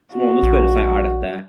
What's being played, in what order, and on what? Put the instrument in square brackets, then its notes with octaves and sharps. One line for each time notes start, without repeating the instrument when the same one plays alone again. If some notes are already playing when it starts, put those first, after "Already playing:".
[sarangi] F#4
[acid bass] A#1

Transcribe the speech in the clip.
Så må man jo spørre seg er dette,